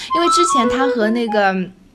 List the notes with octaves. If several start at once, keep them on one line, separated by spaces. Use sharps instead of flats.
C6
E6
C#6
B4
B4
F4
G#5